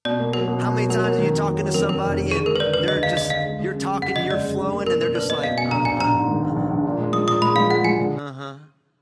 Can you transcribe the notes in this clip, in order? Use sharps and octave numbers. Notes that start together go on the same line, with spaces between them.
B2 D5
A#3
F#3 A#4
B2
B2
F#3
F#3 A#4
A#3 A#4
D#3
F2
F#3
F#3
F2 A#4
F2 A#4
F1
D#3
D3 G#4
G#3 A#4
B4
D3 D5
D2 B4
D2 D#5
D4 F5
D3 D#5
D3 F5
G#3
G#3
F#2
F#2
F#1 F#5
D3 D#5
G#3 D5
F#1
D4
A#3
B2 A#4
A#3 A#4
D4 B4
A#3 D#5
B2 F5
B2 G#5
A#1 A#5
A#1 G#5
A#1 A#5
G#2
D#3
A#1
A#1
A#1
A#2
G#3
F3 D#6
A#2 D#6
G#3 B5
F3 F5
G#3 F#5
F3 G#5
D3